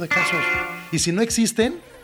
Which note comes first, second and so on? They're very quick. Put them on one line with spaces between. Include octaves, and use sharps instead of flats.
D4 F#4 F4 F3